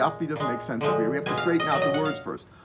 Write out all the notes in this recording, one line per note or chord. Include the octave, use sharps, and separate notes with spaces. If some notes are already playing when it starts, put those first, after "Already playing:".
Already playing: A#2 G#3
A#2 G#3
D3 F3 G#3
B2 G#3 G#5
F5
D#5
A#2 F#3 D#5
D#5
F#5
F5